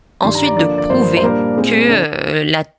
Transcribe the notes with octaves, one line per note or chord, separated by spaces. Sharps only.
G2 D#3 G3 C6
A#5
D5
D3 F3 A#3 D4 D5
D5
G2 F3 A#3 C5
C5
A#2 G3 A#3 D4 A#4
A#2 G#3 C4
D3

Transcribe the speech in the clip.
ensuite de prouver que la